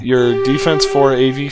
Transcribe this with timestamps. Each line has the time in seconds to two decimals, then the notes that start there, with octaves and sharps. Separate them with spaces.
0.15 G4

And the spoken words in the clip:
Your defense 4 AV